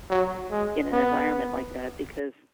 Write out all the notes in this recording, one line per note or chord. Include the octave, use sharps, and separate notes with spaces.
F#3
G#3
B3